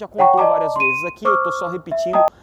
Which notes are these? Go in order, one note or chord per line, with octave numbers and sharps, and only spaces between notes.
C#5 F#5 G5 A#5 C#6
D5 D#5 A5 A#5 D6
C6 D#7
C5 C#6 D6 E6 F6
E5
D#5 G5 A5 A#5 D#6